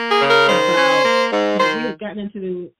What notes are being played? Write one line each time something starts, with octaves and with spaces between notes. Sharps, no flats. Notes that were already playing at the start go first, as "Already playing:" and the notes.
Already playing: A#3
G#4
C#3
A#4
D#3 C5
C#4
A#3
G#2
D#3 C5